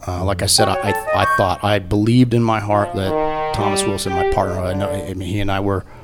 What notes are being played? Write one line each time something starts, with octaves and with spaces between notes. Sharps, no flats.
F2
F#4 G5
C#5
A4
D#5
C#6 G6
F3
D#3
G3
G4
F2
D3